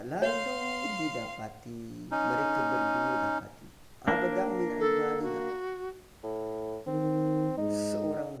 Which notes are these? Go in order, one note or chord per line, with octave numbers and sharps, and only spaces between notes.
C#5 F5 C6
C#4 D#4
A#3 D4
A4
F#4
A2
D#3 C4
G#2 D#4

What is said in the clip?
Lalu didapati mereka berdua dapati abdam min ibadina. Seorang